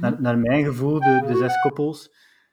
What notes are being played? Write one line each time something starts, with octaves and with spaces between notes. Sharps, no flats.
G5
C#3
F#4
F#5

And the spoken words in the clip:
Naar, naar mijn gevoel, de, de zes koppels,